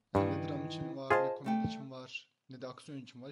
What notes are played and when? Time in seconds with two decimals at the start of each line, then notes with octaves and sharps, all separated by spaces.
0.15 G2 D#3 E3
1.10 F4 G#4 C5 D#5 A5
1.44 G3 A3 G5